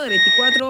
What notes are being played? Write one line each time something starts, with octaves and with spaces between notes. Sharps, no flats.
A#6